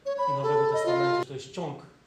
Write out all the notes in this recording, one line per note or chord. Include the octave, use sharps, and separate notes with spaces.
C#5
B5
A4
D#5
F4